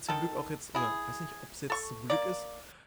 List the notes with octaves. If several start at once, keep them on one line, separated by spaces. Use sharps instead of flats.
D#3 A4
E4 G#4
A4 C#6
A#3 D5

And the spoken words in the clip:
zum Glück auch jetzt, oder weiß nicht, ob es jetzt zum Glück ist,